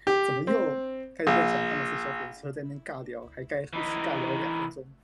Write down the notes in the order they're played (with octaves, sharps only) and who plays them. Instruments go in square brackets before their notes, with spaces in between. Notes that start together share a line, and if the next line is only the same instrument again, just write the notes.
[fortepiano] G4
C4
A#1
[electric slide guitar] E3 D#4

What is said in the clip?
怎么又开始在讲他们是小火车在那边尬聊，还该一次尬聊两分钟？